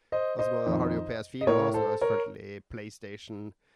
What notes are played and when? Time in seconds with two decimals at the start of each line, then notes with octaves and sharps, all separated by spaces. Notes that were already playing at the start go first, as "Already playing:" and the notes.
0.12 C5 D#5
0.39 C5 D#5
0.66 F2 D#3
1.41 D#5
1.47 A2 A#4 C#5
1.74 A4 C5
2.01 A#4 C#5